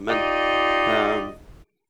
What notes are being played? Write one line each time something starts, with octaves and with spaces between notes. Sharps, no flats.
D#4 F4 G4 D5 D#5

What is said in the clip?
Men eh,